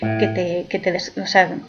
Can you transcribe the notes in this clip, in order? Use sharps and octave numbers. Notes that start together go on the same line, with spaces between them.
A2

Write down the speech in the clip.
te, que te, o sea,